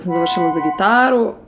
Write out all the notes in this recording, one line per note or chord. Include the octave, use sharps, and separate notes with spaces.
F#5 B5 C6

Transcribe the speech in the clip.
sam završila za gitaru.